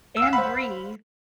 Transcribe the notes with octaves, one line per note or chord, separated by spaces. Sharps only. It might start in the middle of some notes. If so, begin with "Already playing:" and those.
E6
F5
F#5
B5
C5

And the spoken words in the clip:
and breathe,